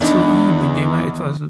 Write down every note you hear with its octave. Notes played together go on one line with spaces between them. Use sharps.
E2 D4 D#4